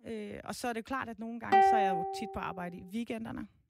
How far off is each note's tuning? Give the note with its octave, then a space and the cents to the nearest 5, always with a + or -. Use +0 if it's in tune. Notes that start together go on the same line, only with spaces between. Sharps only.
G4 -15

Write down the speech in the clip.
Øh, og så er det klart, at nogle gange, så er jeg jo tit på arbejde i weekenderne,